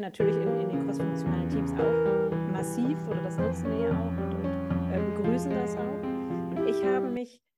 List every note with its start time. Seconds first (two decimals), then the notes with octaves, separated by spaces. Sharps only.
0.19 E3 G4
0.46 A#3
0.73 C#3
1.00 E3
1.26 E2
1.52 C#3
1.79 E3 A#4
2.05 G3
2.32 E3
2.58 E3
2.85 E3
3.11 E3
3.38 F2 C5
3.65 C#4
3.78 A#4
3.91 F2
4.18 G3
4.44 C#4
4.71 F2
4.97 G#3
5.24 F3
5.51 G#3
5.77 G#3
6.03 C4
6.30 F3
6.56 E4 G4
6.83 G3